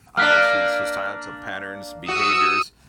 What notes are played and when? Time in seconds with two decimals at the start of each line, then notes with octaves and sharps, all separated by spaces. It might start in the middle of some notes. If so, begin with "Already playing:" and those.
0.17 A#3 D4 F6 F#6 B6
2.08 F#4 D#6 E6 C#7